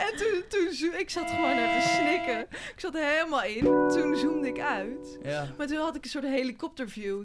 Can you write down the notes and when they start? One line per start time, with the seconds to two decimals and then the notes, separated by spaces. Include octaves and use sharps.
1.17 E4 F5
3.62 D4 F#4 B4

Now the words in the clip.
Oh. En toen, toen ik zat gewoon naar te snikken. Ik zat er helemaal in. Toen zoomde ik uit. Ja. Maar toen had ik een soort helikopterview.